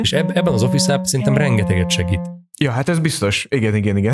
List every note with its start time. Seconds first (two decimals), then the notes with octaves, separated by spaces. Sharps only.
0.12 F#3
0.34 F#3
1.19 G#3
1.40 F#3
1.62 F3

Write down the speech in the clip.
És eb- ebben az Office App szerintem rengeteget segít. Ja, hát ez biztos. Igen, igen, igen.